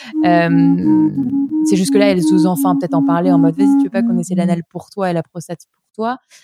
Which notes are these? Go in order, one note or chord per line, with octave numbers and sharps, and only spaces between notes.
D#4
C#4
D#4
C#4
B3
C#4
D#4
C#4
D#4
C#4
C#4
C#4
C#4
A#3
F#3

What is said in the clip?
c'est juste que là, elles osent enfin peut-être en parler en mode vas-y, tu veux pas qu'on essaie l'anal pour toi et la prostate pour toi?